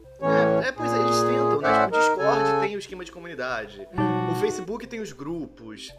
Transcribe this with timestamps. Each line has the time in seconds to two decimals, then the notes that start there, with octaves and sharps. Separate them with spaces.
0.22 A2 E3 C#4 C#5
0.77 A#2 G#4
1.63 A2 C#4 C5 D5 E5 F#5
1.92 D#4 A#4
2.19 C#3 A4 G#5
3.98 B2 G3 D#4 F#4 C#5 A5 D6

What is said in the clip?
É, é, pois é, eles tentam, né? Tipo, o Discord tem o esquema de comunidade. Uhum. O Facebook tem os grupos.